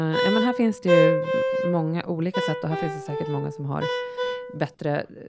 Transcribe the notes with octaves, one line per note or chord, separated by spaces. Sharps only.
B4
C5
C5
B4
G4
A4
B4
B4